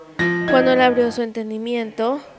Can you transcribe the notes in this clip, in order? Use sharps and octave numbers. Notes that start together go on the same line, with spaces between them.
F3 A#6
D#4 G#6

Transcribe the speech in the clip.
cuando él abrió su entendimiento,